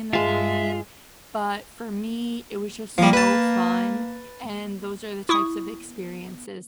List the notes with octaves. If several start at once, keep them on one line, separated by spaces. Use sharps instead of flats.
G2 G#3 F4 E5 A5
F3 G3 A#3
B4 A5
E4 C#6 D#6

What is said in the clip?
in the morning. But for me, it was just so fun. And those are the types of experiences